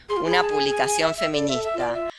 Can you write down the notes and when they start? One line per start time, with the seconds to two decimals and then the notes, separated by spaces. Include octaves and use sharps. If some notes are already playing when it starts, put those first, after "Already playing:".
0.09 G#4 C6
0.17 F4
0.25 G#4
0.30 B5
0.42 A5
0.50 G#5
0.71 G#5
0.87 G#5
1.02 E5
1.17 E5
1.33 A4 D5
1.48 A4 E5
1.64 E5
1.74 F4
1.79 D5
1.94 F4 E5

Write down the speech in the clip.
una publicación feminista,